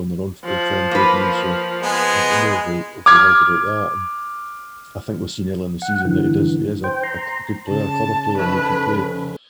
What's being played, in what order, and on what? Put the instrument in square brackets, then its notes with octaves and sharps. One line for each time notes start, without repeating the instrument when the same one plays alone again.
[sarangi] F3
[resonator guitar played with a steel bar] A#3 B4
[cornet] G#3 [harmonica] B3 G#4
[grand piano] D6 F6 G#6
[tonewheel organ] F#5
G2 D3 E3
C5 G5
A#5 C6
[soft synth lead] C#3 [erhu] A5
[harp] F1 C#4 A4 [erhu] B4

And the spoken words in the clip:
on their own old firm debuts, so I'm not overly, overly worried about that. And I think we've seen earlier in the season that he does he is a, a good player, a clever player, and he can play